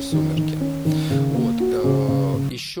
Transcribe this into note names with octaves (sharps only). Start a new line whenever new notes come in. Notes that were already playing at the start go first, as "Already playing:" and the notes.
Already playing: C#4
D#3
D#3
C#4
D#3
C#3
A#3
F#4
C#3
C#3
C#3